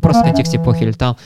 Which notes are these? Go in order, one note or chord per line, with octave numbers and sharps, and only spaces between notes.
E3
A#3
E3
F#2
E3